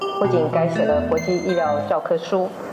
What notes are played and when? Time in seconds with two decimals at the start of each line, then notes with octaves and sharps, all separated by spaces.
0.01 G4
0.24 B2
0.53 E3
0.75 A3
0.91 E2
1.17 C7
1.49 C5
1.65 G#2